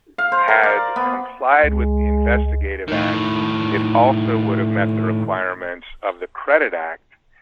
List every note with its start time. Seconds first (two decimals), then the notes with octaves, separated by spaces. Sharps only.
0.18 F5
0.32 C5
0.48 A#4
0.63 D5
0.96 B3
1.64 C#2 G#3
2.88 A2 D#3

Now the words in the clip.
had complied with the Investigative Act, it also would have met the requirements of the Credit Act,